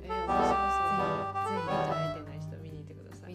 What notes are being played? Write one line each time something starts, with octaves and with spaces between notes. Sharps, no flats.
A4
E2 B2 G3 B3 G4
A4
G4
E2 B2 G3 B3
G4
A4
B4
E2 B2 G3 B3 C#5
E5